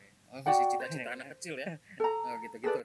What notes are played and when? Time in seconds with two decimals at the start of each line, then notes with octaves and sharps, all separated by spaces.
0.46 F#4 D5 F#5 G5
0.80 C5
2.00 A4 A#5
2.64 G#4 A4 B4 D5